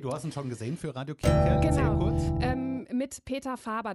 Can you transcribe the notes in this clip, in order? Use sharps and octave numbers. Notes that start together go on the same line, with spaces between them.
E1 D2 G2 E3 G5